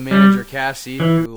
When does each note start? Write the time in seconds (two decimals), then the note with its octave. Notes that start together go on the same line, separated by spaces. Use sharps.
0.11 G3
1.00 E3